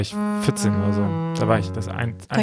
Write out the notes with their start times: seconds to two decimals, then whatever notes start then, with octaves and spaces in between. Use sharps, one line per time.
0.13 G#3
0.59 G#3
1.06 E3
1.53 F#2